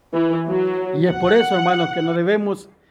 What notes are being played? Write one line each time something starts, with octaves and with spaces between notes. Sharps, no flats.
E3
F#3
F#5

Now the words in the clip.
Y es por eso, hermanos, que no debemos